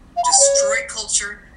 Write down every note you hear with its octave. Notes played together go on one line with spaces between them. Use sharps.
F5
B5
G5
C#5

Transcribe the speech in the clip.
destroy culture,